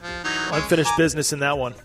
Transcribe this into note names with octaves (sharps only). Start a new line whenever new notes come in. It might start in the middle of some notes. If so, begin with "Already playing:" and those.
F3
E3 F#3 D#4
G#3 C#4
E3
G#5 A#5 D6